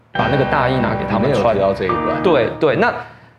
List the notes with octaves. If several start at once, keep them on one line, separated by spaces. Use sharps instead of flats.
C#2 B2 G3 G5
A#2 D#3 D#4 D6